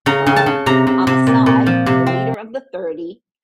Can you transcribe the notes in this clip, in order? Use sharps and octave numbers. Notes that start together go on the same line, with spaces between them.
C#3 A#5
C#3
A5
C#3
C3 A#5
C3
C3
A#2
A#2
F3
C3
C4